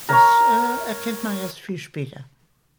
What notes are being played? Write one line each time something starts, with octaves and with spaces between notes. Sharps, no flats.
A#4 C#5